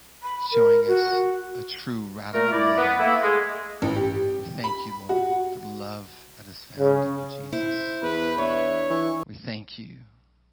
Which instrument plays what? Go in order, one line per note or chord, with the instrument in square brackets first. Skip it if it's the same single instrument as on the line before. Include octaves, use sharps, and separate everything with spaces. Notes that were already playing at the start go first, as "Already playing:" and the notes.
[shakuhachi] B5
A#4
F#4
[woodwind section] A#2 A3 A#4
E4 D5
B3
A3 A#3 E4
G#3
[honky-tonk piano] A1
G4
B5
F#4
[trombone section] C#3
[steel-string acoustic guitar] E4 [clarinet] C5
[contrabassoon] E2 [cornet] B4
[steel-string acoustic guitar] D4 [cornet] C#5 [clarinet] E5
[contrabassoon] E3 [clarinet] C#6